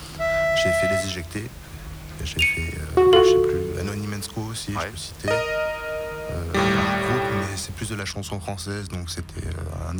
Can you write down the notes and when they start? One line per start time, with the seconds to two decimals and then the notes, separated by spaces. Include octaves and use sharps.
0.20 E5
2.39 C#7 D#7 F7
2.97 F#4
3.13 F4 F#4 A4
5.28 A#4 D#5
6.54 D#2 A2 G3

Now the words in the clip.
J'ai fait Les Éjectés. J'ai fait, je sais plus, Anonymous aussi, je peux citer. Euh, un autre groupe, mais c'est plus de la chanson française, donc c'était euh, un